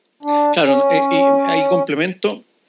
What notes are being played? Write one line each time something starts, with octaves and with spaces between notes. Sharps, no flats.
D4
C#4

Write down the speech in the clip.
Claro, eh, y ahí complemento